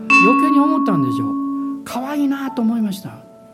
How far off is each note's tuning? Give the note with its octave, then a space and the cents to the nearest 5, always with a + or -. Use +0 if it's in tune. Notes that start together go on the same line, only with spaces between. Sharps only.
C#4 +0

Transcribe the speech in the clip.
余計に思ったんでしょう。可愛いなと思いました。